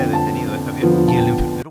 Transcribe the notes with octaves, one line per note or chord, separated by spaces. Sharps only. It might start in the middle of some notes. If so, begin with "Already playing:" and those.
Already playing: F2 D3 F3 B3 G5
A5
E2 D3 F3 B3
A5
G5